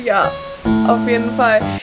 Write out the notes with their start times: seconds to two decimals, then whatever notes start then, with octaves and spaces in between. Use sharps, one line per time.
0.24 C#5
0.65 A2
1.61 G2